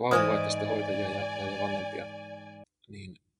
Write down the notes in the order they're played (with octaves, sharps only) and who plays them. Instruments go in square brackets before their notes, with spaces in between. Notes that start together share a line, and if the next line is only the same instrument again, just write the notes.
[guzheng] G#2 E3 D#5 [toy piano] C5 D#6 [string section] D5 G#5